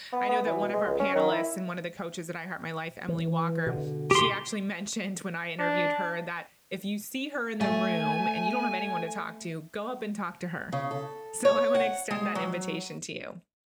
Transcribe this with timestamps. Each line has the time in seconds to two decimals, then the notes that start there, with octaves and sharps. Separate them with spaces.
0.13 B3
0.29 B3
0.46 E3
0.62 B2
0.73 G#3
0.87 C#2
1.00 C#4
1.15 D#3
1.31 E4
3.08 E3
3.66 B2 D3
4.11 G4 C6
5.59 D4
7.61 A3 G#5
10.72 C#3
10.91 A4
11.45 C#5
11.75 F#5
12.11 G#3
12.35 F#3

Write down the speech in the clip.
I know that one of our panelists and one of the coaches at I Heart My Life, Emily Walker, she actually mentioned when I interviewed her that if you see her in the room and you don't have anyone to talk to, go up and talk to her. So I want to extend that invitation to you.